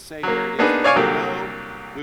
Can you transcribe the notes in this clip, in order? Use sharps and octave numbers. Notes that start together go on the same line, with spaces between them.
F#3 A#3
A#3 B3 D4 D#4 G#4 B4
C#5 D5 F5 G#5 C#6
C2 D3 F#3 A#3 G4